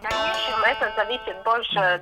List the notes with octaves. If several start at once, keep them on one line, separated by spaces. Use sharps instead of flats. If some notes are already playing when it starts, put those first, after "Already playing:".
A3
A3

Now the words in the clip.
дальнейшем это зависит больше,